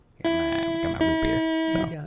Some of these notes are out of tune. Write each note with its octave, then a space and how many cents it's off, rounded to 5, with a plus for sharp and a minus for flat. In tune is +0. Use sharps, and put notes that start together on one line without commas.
E4 +10
E4 -40